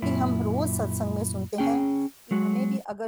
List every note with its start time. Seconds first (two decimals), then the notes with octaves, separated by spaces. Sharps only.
0.02 F#2 A#2 E4
1.58 C#4 G#4 G5
2.31 F#3 G#3 F#4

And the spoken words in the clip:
भी हम रोज सत्संग में सुनते हैं कि हमें भी अगर